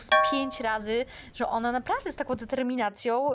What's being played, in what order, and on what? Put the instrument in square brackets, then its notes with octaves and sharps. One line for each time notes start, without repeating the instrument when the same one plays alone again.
[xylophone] D#5 G5 C#6 G6 A6